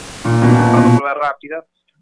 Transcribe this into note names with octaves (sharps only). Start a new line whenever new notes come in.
A#2
B2
A#2
B2
B2